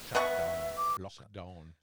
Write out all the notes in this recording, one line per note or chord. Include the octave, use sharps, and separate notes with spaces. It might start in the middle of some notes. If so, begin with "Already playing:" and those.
B3 E5 F#5 C#6
D6